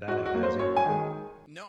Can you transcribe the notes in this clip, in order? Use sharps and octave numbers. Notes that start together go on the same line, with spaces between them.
G#2 F#4
F#4
F#3 A#3
C5
F#2 C#5
G#5
D#3 G#3